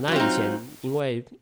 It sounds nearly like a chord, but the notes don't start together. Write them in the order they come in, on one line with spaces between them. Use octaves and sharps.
F#3 F4 C4 D#4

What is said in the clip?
那以前因为